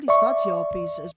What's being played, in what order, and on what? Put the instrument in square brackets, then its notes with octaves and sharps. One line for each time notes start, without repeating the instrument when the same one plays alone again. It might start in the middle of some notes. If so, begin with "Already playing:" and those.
[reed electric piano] D5 E5 C#6